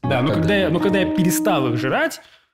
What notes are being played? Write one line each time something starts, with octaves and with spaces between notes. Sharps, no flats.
C#4
D#4
D#4